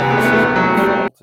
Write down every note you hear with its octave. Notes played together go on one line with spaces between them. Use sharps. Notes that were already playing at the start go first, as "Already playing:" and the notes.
Already playing: C2 C3 E3 B3
B3
A3
B3
A3
F#3
G3